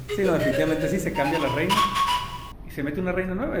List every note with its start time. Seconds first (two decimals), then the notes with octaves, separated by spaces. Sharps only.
0.09 G#4
0.24 B4
0.39 D#5
0.52 C#5
0.66 B4
0.79 C#5
1.15 A#5
1.24 G#5
1.33 A#5
1.39 C#6
1.46 B5
1.70 B5
1.76 C#6
1.95 C#6
2.07 B5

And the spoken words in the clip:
Sí, no, definitivamente sí, se cambia la reina y se mete una reina nueva.